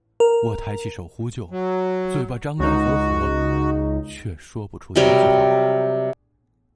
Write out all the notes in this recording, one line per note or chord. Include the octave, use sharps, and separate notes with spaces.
A#4
F#3
C#2 D#4 F#4
C3 F#3 G3 A#4